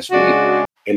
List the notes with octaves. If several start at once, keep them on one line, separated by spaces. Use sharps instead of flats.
C#3 G#3 D4 F#4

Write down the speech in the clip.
subir. Es